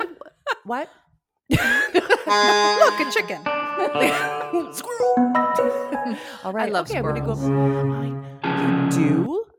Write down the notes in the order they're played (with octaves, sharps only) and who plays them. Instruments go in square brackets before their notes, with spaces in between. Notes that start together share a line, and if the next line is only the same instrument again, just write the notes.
[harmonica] G#3
[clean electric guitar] D4
D3
[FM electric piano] B4 F#5
[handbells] B3
[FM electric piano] D#5 [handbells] B5 E6 A#6
[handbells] B4 [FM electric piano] C#5
[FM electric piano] G#5
[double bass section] C#2
C#3
[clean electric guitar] C2 C#3 F3 G#4 A5